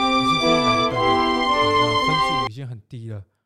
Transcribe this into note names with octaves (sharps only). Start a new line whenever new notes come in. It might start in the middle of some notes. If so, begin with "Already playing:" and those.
Already playing: C4 G4 D6
B3 E4 A4
B3 E4 G4 C6
D4 A4
C4 G4